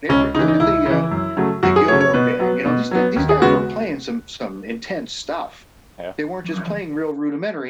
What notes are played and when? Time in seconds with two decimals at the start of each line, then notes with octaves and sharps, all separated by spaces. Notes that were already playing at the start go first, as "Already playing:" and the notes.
0.09 C#2 C#4
0.35 C#3 E3 D#4
0.48 D#4
0.60 C#2 E4
0.85 C#3 E3
1.11 F#2
1.37 C#3 F#3 A3
1.63 F#2 F#4
1.76 G#4
1.88 C#3 F#3 A3 C#5
2.01 C#5
2.14 B2 B4
2.39 F#3 B3
2.66 B2
2.91 F#3 B3
3.16 D#2
3.29 G#4
3.42 C#3 G#3 B3 F#4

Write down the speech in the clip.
They were look at the uh, the Gilmore Band. You know, these these guys were playing some some intense stuff. Yeah. They weren't just playing real rudimentary.